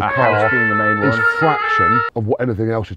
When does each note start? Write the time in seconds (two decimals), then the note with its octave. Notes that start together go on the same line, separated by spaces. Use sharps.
0.07 C#5
0.17 C5
0.25 B4
0.33 A#4
0.41 A4
0.71 A4
0.96 A4
1.02 A#4
1.18 A4
1.22 A#4
1.42 G#4
1.57 G#4
1.63 A4
1.93 A#4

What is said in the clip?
a, a car house being the main one, is fraction of what anything else has